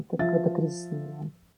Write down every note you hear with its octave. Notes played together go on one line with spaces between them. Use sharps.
F3 E5 A6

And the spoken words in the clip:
Это какой-то кризисный вариант.